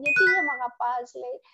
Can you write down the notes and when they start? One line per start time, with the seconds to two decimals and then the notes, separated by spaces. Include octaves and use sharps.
0.06 D#7
0.16 F#6
0.27 B6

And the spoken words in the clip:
Γιατί δεν με αγαπάς, λέει.